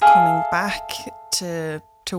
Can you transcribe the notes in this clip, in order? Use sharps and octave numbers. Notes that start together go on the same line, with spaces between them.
G#4 A4 E5 F5